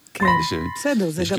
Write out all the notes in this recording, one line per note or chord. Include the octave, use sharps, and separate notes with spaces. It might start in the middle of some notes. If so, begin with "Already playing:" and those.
B5 C6 A6 A#6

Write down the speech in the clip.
כן, זה ש- בסדר, זה יש גם...